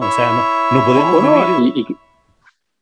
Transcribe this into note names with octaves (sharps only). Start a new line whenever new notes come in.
E4 C#5 E5